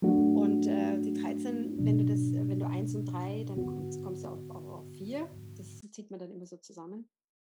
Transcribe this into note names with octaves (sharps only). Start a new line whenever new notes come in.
F#3 A3 D4 F#4
B2 F#3 D4
D3 B3 F#4